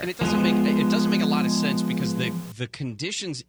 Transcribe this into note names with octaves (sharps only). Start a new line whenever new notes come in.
F3 G#3 B3